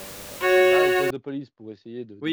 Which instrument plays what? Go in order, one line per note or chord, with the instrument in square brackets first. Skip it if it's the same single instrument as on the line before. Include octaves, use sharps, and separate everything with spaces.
[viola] F#4 C#5